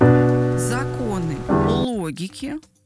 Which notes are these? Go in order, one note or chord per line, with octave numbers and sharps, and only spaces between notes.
B2 B3 D4
E2 D3 G3 D4